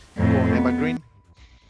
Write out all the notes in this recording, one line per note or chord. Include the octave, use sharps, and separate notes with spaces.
F2 A2
B3